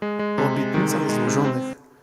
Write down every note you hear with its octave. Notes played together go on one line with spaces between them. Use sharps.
G#3
G#3
C3
G#3
D#3
D#3
G#3
C3
C4